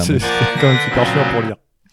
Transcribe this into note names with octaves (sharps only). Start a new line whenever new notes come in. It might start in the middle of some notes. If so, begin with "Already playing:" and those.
F3 A#3 D5 F#5 G#5
D3 D4 B4 A#6
A#2 C#3 F#3 C4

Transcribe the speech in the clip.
C'est c'est quand même super chiant pour lire.